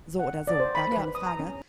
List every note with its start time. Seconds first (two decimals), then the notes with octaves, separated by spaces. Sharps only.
0.19 F#5
0.47 D5
0.60 C5
0.75 B5
0.92 B4
1.15 D#6
1.27 A#5
1.40 C#4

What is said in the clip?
So oder so, gar Ja. keine Frage.